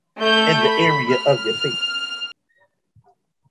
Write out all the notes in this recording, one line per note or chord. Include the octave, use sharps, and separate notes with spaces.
A3 G6
B5
F6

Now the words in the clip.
in the area of your faith.